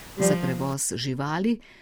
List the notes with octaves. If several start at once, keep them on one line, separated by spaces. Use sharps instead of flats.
F3 G3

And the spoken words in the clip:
za prevoz živali,